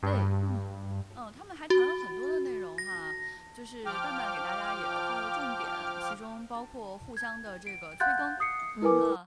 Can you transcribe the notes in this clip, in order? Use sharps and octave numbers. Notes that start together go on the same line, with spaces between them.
G2
F#4
A#6
F3 G5 D6 F6
G#6
D7
F5 F#5 C6 F#6 G6 A6
D#6 C7 C#7
E4 A#4 B4 G#5 D6